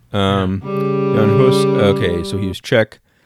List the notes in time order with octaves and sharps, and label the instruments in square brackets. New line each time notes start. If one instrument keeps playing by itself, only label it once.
[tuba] C#3 [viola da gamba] G3